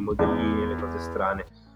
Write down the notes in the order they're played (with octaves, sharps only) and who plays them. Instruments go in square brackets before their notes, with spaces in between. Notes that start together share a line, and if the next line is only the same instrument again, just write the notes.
[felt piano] E2